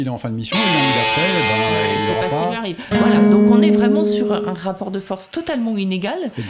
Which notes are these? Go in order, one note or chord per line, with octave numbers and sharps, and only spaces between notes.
A4 C#5
G#3 A#3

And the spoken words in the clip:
il est en fin de mission et le lundi d'après, ben il aura pas. C'est pas ce qui lui arrive. Voilà. Donc on est vraiment sur un rapport de force totalement inégal